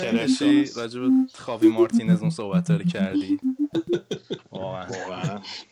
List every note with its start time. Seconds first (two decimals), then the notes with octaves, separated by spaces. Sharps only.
0.11 A#3
0.26 C4
0.42 D4
1.02 C4
1.62 E4
1.78 F4
1.93 A#3
2.07 F3
2.23 E3
2.52 F3
2.68 E3
2.83 F3
2.99 G3
3.13 D4
3.29 D4
3.44 C4
3.59 D4
3.74 E4
3.89 F4